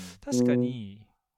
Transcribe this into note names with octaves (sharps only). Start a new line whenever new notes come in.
B2